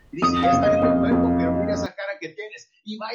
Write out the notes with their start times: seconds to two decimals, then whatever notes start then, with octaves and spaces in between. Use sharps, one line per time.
0.22 F2 D#6
0.43 F5
0.53 F#1
0.63 D#5
0.82 F2 D#5
1.11 F2